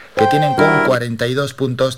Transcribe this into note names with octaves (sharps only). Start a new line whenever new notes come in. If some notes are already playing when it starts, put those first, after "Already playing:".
C5 G5
G3 D4 E4 F#4 A#4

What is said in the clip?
que tienen con 42 puntos.